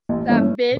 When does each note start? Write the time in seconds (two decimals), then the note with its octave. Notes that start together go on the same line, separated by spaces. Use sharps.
0.09 A1
0.29 G2 E3 A3 C#4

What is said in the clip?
that bitch.